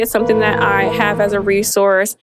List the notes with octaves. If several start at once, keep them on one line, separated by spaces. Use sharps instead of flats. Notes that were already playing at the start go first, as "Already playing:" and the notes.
A2 E3 A#3 B4